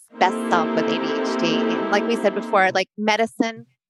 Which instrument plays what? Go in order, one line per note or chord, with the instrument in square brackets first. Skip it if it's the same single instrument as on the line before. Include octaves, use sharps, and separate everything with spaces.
[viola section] A#3 C4 D#4 E4 G4 A4